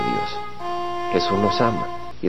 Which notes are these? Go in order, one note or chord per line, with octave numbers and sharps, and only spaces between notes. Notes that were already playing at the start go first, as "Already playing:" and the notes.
Already playing: G#4
F4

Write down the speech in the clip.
Dios. Jesús nos ama y